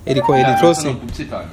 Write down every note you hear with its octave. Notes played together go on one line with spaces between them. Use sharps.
E5
D5
A#5
G5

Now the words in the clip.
Ele, ele não, trouxe não, publicitário.